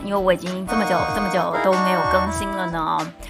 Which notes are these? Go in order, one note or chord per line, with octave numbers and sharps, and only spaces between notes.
A#3 D#4 F#5 C#6 D#6
D#4 E4 G#4 A#4 F5
D4 D#4 F#4 C#6
E4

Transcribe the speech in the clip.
因为我已经这么久这么久都没有更新了呢。